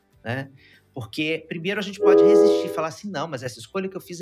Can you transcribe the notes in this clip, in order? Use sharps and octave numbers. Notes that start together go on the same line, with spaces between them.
G2 E4 G#4